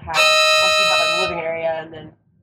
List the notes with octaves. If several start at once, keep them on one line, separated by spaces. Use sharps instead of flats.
D#5 E6